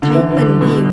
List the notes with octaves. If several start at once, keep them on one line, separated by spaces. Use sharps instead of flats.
D3
E3
E3
D3
B2